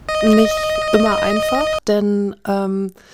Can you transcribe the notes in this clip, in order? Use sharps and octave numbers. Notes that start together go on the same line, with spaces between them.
D#5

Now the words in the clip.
nicht immer einfach, denn ähm,